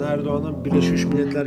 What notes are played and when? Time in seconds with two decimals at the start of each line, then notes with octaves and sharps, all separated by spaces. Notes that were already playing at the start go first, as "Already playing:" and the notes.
Already playing: F1 F2 C3 F3 A3
0.29 F1
0.71 F2 C3 F3 A3
1.12 C#3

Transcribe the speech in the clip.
Erdoğan'ın Birleşmiş Milletler